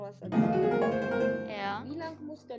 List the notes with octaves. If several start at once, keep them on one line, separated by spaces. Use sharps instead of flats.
D#2 C#3 F3 A#3 D#4
F4
F#4
G#4
A#4
C#5
C5
C5
A#4
C5